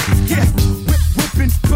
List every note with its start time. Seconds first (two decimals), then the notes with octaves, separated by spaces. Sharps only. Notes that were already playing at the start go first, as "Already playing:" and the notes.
0.07 G2
0.31 F2 G#2
0.55 G2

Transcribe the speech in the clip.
Yeah, whip whipping,